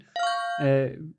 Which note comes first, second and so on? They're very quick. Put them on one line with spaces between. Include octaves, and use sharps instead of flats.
F5 F6 C#6 G6